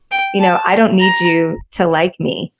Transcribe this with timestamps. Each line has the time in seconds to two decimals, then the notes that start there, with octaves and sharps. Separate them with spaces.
0.11 G5
0.40 A5
1.00 A#5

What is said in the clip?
you know, I don't need you to like me.